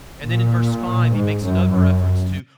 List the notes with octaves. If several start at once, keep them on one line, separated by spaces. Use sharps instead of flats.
A#2
G#2
F#2
F#2